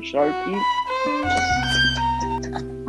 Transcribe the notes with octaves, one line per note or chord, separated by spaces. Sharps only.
F#4
B5
C5
F#5
G6
A#5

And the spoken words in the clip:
Sharky.